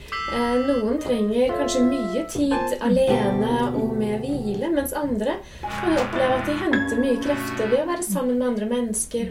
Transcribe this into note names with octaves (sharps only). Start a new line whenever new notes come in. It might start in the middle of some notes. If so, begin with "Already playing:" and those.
D6 E6 G6 B6 C7 G7
D#5
F4 A4 C#5 E5
B3 F4 A#4 C5 G#5 A5
D2 B2 G4
F#2 B2 G#3 G#5
E4 D6 A6
G2 C#4 G#6
B2 A3 F#4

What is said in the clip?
Eh, noen trenger kanskje mye tid alene og med hvile, mens andre kan jo oppleve at de henter mye krefter ved å være sammen med andre mennesker,